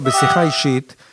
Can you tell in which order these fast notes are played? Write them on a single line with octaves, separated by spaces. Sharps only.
E5 D#5 G4 F#5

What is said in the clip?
בשיחה אישית